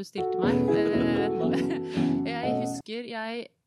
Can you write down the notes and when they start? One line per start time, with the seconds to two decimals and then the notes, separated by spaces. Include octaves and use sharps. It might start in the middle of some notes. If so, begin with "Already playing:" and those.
0.18 F#4 A4
0.42 E2 B2 A3 C#4 G#4 B4
0.68 E4 G#4
0.93 E2 B2 A3 C#4 E4 G#4
1.18 F#4 A4
1.43 F#2 C#3 E3 B3
1.94 F#2 C#3 E3 B3
2.43 B2 A3 C#4 D#5 F#5